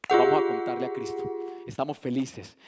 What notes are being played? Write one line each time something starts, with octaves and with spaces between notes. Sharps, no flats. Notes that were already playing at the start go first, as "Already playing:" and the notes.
F4 G4 G#4 F#5